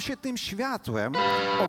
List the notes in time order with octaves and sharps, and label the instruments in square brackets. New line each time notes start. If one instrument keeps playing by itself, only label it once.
[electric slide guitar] G4 B4 [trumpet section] F5 B5